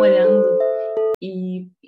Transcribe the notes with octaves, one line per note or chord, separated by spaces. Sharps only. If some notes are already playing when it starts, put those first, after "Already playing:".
Already playing: D#4 C5
A4
E5
A4